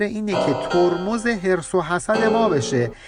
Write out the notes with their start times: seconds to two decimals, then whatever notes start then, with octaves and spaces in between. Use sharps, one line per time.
0.32 C3 D#3 E3 F#3 D4
0.70 C4 F4 A#4
2.14 A#1 C#3 G4 A4 C#6